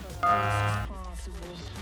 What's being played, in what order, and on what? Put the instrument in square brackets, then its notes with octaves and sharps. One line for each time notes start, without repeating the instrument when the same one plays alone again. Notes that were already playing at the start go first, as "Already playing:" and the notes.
[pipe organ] G#2 [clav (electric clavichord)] F5 [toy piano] D#6